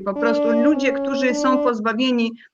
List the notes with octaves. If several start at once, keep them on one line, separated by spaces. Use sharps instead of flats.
D4
C#4
D4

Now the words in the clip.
Po prostu ludzie, którzy są pozbawieni